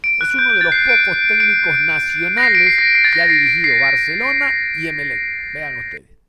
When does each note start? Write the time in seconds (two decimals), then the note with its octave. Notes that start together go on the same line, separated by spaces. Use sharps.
0.04 D7
0.21 F#6
0.39 G6
0.50 G6
0.61 A6
0.72 C7
0.89 D7
1.40 D7
2.37 A#6
2.43 C7
2.55 D7
2.67 C7
2.78 A#6
2.95 C7
3.04 A6
3.13 A#6
3.24 A#6
3.30 C7
3.46 D7
3.64 C7